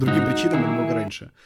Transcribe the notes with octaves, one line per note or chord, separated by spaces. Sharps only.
G#2 D#4 F#4
D#3 F#3 A#3 E4 G#4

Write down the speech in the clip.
другим причинам и намного раньше.